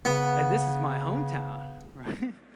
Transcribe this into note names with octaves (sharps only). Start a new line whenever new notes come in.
C#3 B3